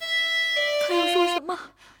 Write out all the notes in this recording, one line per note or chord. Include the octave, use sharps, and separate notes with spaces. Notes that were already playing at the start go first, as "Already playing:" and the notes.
Already playing: E5
D5
F4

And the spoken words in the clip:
他要说什么？